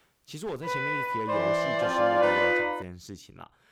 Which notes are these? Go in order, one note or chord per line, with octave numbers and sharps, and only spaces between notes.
B4
E3 C5 D5
F3 C4 F4
D#4 F4 B4